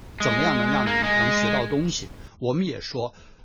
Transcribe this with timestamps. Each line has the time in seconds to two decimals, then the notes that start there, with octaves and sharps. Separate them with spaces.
0.20 G#3
0.87 A#3
1.03 G#3